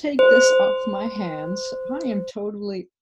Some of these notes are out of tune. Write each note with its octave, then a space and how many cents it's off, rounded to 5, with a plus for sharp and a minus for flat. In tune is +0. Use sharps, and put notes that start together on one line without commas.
C5 -15